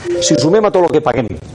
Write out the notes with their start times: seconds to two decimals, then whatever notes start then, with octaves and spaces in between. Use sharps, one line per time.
0.05 F4
0.15 C5
0.24 D5
0.34 B4